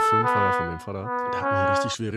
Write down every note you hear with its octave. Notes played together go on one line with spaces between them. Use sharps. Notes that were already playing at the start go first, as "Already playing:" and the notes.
Already playing: A4
B3
B3
C#4